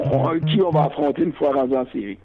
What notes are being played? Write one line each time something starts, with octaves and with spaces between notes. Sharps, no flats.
C#3
C3
D#3
D#3